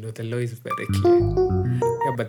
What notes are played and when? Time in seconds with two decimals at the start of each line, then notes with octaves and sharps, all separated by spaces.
0.71 D6
0.89 G2
1.05 F4
1.20 G#1
1.37 F#4
1.50 F#2
1.65 B2
1.82 A#4
2.01 A#5